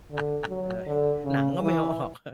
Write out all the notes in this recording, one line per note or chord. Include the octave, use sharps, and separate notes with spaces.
D3
F#3
D3
C#3
E3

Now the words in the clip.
ไม่ได้หนังก็ไม่เอาออก